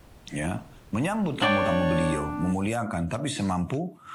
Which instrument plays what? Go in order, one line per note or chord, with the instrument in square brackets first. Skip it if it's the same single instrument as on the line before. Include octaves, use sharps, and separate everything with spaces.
[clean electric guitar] D4 D5 G5 [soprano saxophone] C#5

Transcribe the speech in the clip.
ya menyambut tamu-tamu beliau, memuliakan, tapi semampu